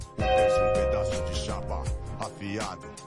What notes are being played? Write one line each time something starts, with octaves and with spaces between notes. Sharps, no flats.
F#4 C5 D#5